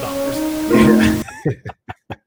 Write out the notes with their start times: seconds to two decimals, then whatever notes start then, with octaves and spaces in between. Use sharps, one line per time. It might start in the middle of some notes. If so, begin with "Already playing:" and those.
Already playing: C#4
0.26 D#4
0.70 A3 C4 F4 A#4